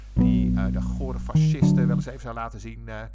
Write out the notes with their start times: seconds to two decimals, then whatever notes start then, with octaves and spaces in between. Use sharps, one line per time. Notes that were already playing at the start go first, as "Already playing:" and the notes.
0.16 A#1 F#3 B3
1.35 D#3
1.62 D3 F#3 D4